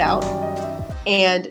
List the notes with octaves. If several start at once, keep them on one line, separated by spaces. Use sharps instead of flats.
F#2 D#3 G3 D#5
D5
D#5
E5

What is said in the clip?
out and